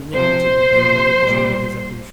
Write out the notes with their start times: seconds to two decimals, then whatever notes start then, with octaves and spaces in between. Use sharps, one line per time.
0.15 C3 F3 C5
0.70 A#2 F3
1.26 A#2 G3